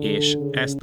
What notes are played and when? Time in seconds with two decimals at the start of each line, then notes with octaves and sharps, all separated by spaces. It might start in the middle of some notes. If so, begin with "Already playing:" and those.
Already playing: D3
0.38 C#3